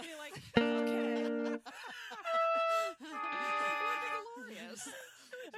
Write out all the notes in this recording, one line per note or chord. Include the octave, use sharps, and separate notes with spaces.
A#3 D4
E5
D4 G#4 D5 D#6